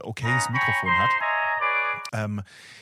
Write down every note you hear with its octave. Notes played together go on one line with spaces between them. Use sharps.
B3 C#4 D#4 A#5
C#5 G5 G#5 A#5 B5 C#6
D#4 C5 A#5 C6
C#5 D#5 E5 G#5 A#5
G#4 B4 C#5 D5 D6